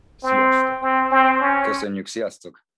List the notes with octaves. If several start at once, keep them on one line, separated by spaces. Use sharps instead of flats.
C4
C4
C4
C#4